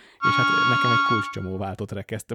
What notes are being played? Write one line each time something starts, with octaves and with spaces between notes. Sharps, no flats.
C#6 F6